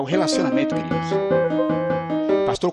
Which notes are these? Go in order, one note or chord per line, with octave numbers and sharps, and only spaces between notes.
D#4
C4
D#4
E3
E3
G3
E3 C5
B4
D#4
C5
E3
E3
D#4
G3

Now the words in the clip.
o relacionamento, queridos. Pastor